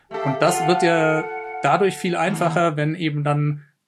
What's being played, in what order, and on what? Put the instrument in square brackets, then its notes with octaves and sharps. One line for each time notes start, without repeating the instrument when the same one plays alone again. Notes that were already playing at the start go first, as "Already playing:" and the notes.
[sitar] A3 A4 [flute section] G4 E5 F5
[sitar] F4 A4 [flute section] F#5
[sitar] D#2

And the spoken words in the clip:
Und das wird ja dadurch viel einfacher, wenn eben dann